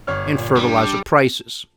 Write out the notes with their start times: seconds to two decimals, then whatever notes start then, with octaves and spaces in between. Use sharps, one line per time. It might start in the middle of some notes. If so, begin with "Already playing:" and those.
0.07 G1 C#5 F6
0.34 A#2
0.57 G3 D4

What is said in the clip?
and fertilizer prices.